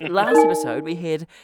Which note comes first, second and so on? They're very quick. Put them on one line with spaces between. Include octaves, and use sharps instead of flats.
D5 D#5 A#4 D#4 G#5